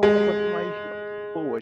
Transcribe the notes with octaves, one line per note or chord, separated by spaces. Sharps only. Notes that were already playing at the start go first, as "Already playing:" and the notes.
G#3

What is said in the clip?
um negócio mais boa,